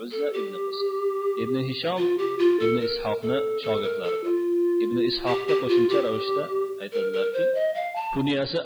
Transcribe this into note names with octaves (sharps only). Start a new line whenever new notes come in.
A4
G4
F4
G4
F4
A4
A#4
A4
A4
A#4
A4
F4
G4
G4
F4
G4
A#4
A#4
C5
D#5
F5
A5